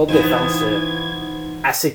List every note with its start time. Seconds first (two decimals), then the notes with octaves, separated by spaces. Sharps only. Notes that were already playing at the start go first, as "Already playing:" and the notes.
0.08 E3 B3 D#4 F4 C5 G#6